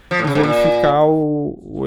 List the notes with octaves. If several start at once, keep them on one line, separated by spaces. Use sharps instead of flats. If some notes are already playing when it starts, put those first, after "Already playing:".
F3
A2
C#3
G#2
A#2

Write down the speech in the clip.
e verificar o,